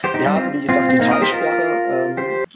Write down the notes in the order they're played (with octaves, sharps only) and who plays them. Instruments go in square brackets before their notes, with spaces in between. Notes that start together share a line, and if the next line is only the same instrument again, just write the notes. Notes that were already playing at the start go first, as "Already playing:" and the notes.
[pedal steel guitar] G4 C5
D#4 G4
G3
C4 F4
C4 F4
C4
A#3 D#4
A#4 D#5
G4 C5
F4 A#4
G4 C5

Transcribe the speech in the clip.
Wir haben, wie gesagt, die Talsperre ähm,